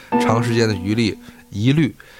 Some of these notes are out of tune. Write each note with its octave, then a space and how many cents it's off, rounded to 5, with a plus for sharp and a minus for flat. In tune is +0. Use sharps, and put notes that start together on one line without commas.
B3 -40 A5 +0